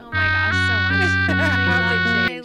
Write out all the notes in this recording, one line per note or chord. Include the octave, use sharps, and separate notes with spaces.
F#2 D#4
F#2 F#4
F#2 G4
F#2 F#4
F3
A#3